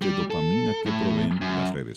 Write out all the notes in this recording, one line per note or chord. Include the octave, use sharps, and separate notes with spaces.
G3
A4
A2
F#2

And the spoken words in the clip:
de dopamina que proveen las redes